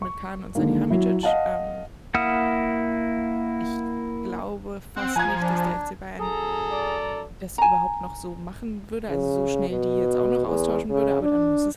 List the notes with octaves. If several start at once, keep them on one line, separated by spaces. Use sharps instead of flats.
C#6
D3 D#3 G#3 A#3
F#3 E4
D#5 F5 F#5 A5
A#3 E4 F#5 D#6 F6
C4 F#5
F3 G#5 A#5 G#6
D4
F#2 G#4 A4 A#5
D5
G#5 A#5
C#3
B2
E2
C#3
D4